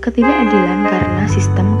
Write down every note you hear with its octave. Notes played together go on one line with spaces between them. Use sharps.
G#4 C5
G#4
C5
G#4
C5 D#5
G#4